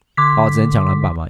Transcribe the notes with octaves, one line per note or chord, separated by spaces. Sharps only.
D3 C6 D6 B6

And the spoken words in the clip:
好，只能抢篮板吗？